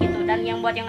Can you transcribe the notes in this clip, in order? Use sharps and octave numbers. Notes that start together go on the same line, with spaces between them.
F4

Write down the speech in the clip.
gitu. Dan yang buat yang